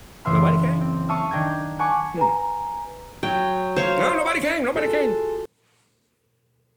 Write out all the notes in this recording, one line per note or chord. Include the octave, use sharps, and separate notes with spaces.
F#1 E3 E5 F5 C6 B6
C4
E5 F5 A5 C#6 D#6
D#3 D4 G5 A#5 G#6
F#5 G#5 A5 B5 C#6 D6
B4 G#5 A#5
F#3 G5
C5 C#5 F5
F4 F#4 G#4 A4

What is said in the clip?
Nobody came? Hmm. No, nobody came. Nobody came.